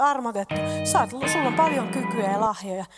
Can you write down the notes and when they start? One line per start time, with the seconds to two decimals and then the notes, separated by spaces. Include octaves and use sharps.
0.51 G2 D#3 D#5
1.22 D#3 G#3 D#4 A4
1.43 G2 F3
1.67 B4